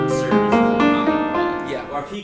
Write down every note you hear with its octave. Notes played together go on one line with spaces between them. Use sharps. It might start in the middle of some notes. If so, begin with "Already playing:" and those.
Already playing: C3 D#3 G4
C4
G#3
A#3
D4
D#4
F4